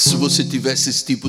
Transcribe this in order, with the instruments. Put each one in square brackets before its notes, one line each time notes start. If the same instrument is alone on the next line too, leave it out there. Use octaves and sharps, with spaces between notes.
[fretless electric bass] C#3 F3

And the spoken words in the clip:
se você tivesse esse tipo